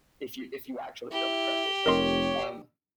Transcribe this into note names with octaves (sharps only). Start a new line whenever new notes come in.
E4 G4
F1 A#4 C#5 D#5 C6